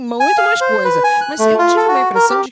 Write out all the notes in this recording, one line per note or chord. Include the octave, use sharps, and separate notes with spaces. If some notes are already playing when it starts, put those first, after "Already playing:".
G#5
F5
C5
B4
G#5
F#6
A3
F4
A4
F#4
A#4
G4